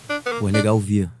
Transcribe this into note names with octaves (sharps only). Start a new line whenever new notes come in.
D4
B3
A#3
D4